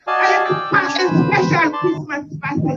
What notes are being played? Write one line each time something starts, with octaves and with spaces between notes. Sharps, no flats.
F#4 D5 D#5 F5 G#5 A5
D5 G5 E6
C#4 D4 G#5
B4 C5 B5
D5 A5 C6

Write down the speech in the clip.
a special Christmas